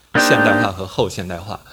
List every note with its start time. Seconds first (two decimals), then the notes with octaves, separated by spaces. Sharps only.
0.15 A#3 D4 D#4 G4 C5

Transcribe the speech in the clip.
现代化和后现代化。